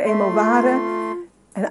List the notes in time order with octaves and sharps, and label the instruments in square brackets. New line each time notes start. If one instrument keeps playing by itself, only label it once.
[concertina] A3 C6 [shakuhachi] E5
[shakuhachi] F4